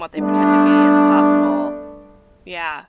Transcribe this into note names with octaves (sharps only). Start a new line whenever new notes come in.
G3 A3 B3 D4